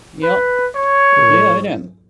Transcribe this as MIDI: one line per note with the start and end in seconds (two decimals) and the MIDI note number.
0.23 0.67 71
0.75 1.58 73